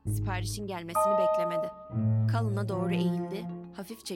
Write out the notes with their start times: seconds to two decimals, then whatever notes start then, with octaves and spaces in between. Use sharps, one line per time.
0.05 G1 G#2
0.95 D#5 A5 D#6
1.92 A2
2.71 F3